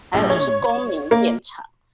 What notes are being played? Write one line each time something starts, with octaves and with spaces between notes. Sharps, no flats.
A#1
C#5
A#3